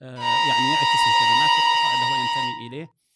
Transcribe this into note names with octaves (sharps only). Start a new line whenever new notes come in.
A#5 B5